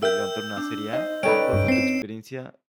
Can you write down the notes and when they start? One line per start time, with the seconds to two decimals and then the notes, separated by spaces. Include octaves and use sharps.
0.02 A#4 E5 G5 E6 G6
0.57 D4
0.93 D#4 C5 D#5
1.23 C#4 D#4 G4 A4 B4 D5 D7
1.53 G2
1.68 C4 C7 E7